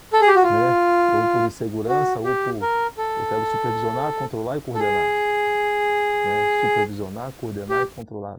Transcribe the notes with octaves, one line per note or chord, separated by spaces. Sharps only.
A4
G#4
G4
F#4
F4
F#4
G4
A#4
A4
A4
G#4
G4